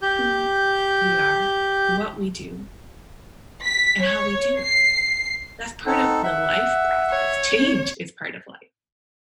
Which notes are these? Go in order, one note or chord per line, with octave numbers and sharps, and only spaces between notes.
G4 G6
B6
C#5
C7
C4 D#4 A4 F#5
E5 F#5
C#5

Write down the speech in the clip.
who we are, what we do, and how we do it. That's part of the life process. Change is part of life.